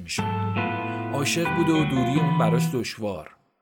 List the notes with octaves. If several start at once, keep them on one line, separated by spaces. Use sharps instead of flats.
G#2 F#3 A4 A5
A2 B3 F4 B4
C2 F2 G4 B4
D2 F#3
F4
E3 B3 B4 B5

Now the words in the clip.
می‌شد. عاشق بود و دوری اون براش دشوار.